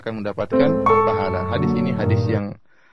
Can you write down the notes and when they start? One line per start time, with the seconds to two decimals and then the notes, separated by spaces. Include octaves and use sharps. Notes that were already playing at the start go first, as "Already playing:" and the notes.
0.51 C#2 A2 A3 C4
0.86 A4 C#6
1.21 F#2
1.54 D3 F#3 A#3
1.98 G2 A#2 D#3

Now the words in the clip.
akan mendapatkan pahala. Hadis ini hadis yang